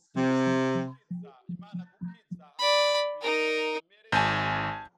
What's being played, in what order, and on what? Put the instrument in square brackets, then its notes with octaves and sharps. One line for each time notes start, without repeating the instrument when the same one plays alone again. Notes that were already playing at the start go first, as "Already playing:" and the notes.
[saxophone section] C3
[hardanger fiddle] D5 B5
D#4 A#4
[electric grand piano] G#1 [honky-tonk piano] G#5 A5 G6